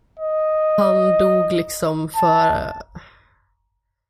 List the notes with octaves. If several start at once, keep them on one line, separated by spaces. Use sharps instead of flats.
D#5
A5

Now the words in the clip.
han dog liksom för... eh,